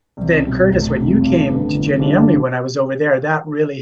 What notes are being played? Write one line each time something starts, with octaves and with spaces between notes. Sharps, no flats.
C2
B2 G3
F1
F2 C3
G2
D3 G3 B3
G1
G2 D3 G3 D4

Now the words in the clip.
then Kurtis, when you came to Jennie Emery when I was over there, that really